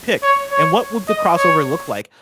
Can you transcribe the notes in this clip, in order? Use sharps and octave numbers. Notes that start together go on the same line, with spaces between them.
C#5
C#5
D#5
C#5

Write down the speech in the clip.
pick? And what would the crossover look like?